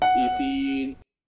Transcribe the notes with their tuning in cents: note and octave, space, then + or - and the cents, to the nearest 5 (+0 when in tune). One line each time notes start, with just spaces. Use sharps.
F#5 +0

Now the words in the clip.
Y si